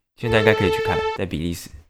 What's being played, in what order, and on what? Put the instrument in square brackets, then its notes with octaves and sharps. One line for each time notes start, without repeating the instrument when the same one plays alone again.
[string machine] A4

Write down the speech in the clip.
现在应该可以去看，在比利时，